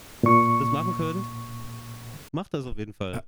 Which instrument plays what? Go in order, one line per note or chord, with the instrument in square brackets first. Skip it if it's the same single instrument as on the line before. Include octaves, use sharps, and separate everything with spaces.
[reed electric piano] A#2 C#6